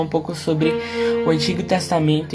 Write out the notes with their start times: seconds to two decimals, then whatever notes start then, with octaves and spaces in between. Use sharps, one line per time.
0.59 A#3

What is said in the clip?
um pouco sobre o Antigo Testamento